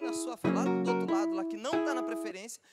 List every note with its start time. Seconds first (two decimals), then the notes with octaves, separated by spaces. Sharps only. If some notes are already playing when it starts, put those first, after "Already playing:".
Already playing: E4 G#4
0.44 C#3 F#3 A#3 C#4 E4 G#4
0.66 F#4 A#4
0.87 F#4 A#4
1.08 E4
1.73 E4 G#4